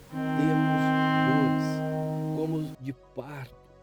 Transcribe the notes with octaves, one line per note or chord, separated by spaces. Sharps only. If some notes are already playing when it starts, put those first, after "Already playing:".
D#3 C4